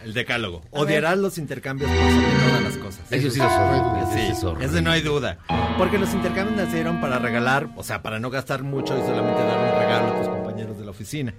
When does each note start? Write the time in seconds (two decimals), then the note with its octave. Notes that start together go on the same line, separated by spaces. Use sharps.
1.75 E2 B3 G4 F#5 A#5 B6
2.21 C#3 G3 A#3 G6 C#7
3.40 E4 F4 F#5
5.50 E2 A2 A#3 G#5
8.74 B2 D#3 F#3 A3 D#4 G#4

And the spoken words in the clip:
El decálogo. A ver. Odiarás los intercambios por sobre todas las cosas. Eso sí los no odio. ese Sí, ese no hay duda. Porque los intercambios nacieron para regalar, o sea, para no gastar mucho y solamente dar un regalo a tus compañeros de la oficina.